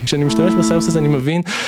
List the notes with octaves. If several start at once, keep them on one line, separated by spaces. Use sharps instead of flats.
A3 E4